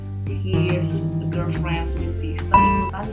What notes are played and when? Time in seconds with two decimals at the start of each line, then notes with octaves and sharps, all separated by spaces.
0.53 D#3 E3
2.54 A1 G3 B5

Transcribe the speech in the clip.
his girlfriend twin sister ikutan